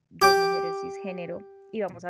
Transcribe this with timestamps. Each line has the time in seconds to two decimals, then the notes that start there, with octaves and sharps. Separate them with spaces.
0.22 G4 G5 D6